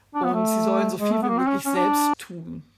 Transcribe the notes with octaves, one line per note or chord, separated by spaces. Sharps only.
D4
B3
A3
G#3
A3
B3
A#3
C4
C#4
C#4
D4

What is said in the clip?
Und sie sollen so viel wie möglich selbst tun.